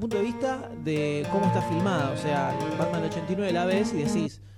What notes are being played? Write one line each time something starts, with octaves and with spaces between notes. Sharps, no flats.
A#3
G3
F3
A#2
A#2
A#2
C3
D#3
F3
G3
C#3
D#3
F3
G3
G#3
G3
A#3
G#3
A#3
G#3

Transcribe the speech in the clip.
punto de vista de cómo está filmada. O sea, Batman del 89 la ves y decís,